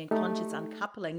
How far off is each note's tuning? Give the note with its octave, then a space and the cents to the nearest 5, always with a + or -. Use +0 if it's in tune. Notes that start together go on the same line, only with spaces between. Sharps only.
A3 +0 D#4 +0 G4 +0